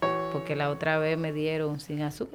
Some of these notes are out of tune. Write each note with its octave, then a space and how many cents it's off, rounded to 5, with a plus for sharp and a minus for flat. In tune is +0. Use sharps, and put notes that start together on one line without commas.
E3 +15 F#4 +45 C#5 +0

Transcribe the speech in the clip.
Porque la otra vez me dieron sin azúcar.